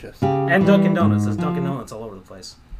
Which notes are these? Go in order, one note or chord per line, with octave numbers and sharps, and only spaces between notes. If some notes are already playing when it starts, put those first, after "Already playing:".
C#3 G4
E3 G3
G#2
F3